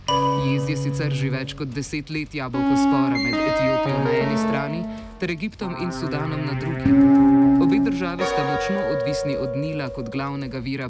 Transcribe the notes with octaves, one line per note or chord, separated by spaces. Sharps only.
C#3 B4 D5 B5
C#4
C7
D#4
C#3
A#4
A3
C3
C#4
B3 A#4 C#5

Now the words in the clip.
Jez je sicer že več kot deset let jabolko spora med Etiopijo na eni strani ter Egiptom in Sudanom na drugi. Obe državi sta močno odvisni od Nila kot glavnega vira